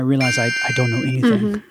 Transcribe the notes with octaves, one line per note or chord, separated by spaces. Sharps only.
G6 C7 D7 F7